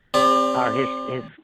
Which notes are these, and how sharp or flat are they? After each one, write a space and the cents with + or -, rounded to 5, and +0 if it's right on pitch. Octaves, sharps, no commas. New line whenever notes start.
C4 +0 G4 +35 D5 -25